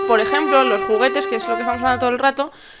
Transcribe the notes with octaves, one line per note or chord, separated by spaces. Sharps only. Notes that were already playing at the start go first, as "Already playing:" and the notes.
Already playing: G4
G4
F4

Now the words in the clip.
Por ejemplo, los juguetes, que es lo que estamos hablando todo el rato,